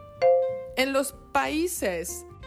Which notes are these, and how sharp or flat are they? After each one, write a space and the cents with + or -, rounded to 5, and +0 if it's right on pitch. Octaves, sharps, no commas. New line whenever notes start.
C5 -5 F5 +0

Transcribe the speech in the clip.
En los países